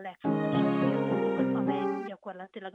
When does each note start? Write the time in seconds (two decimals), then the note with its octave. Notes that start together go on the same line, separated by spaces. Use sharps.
0.24 D#3 G#3 C#4 D#5
0.52 C#3 F3 G#3 C#4 C#5
0.81 C#3 G#3 C4 A#4
1.09 G3 C4 F4 G#4
1.37 C3 G3 C4
1.66 G3 C#4 G4 G#4